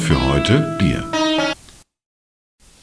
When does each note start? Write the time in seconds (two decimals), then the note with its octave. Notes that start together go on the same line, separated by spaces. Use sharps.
0.10 E4
1.13 D#4
1.38 C#4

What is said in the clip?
für heute, Dir.